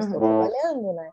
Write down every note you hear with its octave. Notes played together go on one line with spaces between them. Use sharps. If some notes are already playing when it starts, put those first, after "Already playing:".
A2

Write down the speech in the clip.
eu estou uhum. trabalhando, né?